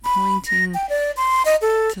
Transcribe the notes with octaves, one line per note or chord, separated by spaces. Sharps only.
B5
A#6
G5
D5
C6
D#5
A4